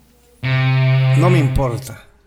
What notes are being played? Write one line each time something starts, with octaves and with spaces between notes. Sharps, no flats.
C3